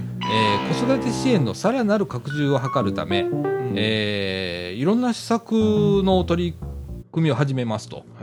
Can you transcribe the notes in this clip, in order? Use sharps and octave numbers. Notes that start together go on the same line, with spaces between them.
C2 B5
F#6
C#6
G2
F4
D3
G4
G2
G2
D#3
C2
E2
C#2
A#1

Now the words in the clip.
えー子育て支援のさらなる拡充を図るため、うん。えーいろんな施策の取り組みを始めますとは